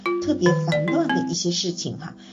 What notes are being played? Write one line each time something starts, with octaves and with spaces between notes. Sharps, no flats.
F4
D#3
D5
E4
C4